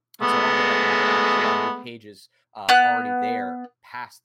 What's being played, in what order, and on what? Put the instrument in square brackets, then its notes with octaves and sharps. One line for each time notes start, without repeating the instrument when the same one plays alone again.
[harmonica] G#3 A3 B3
[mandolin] B3 F#6